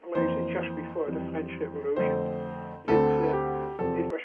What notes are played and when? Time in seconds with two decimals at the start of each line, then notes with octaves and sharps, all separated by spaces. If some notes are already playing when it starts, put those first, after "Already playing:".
0.15 F2 E3 A#3 C5
1.06 F2 E3 G3 C4
1.96 F2 D3 A3 C4 C5
2.88 D2 D3 A3 C4 A4
3.33 G4
3.79 E2 C3 F3 C4 A4